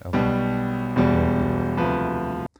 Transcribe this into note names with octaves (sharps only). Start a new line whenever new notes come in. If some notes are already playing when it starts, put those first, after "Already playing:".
B1 B2 G3
E1 E2 B2 G3
D2 C3 F3 B4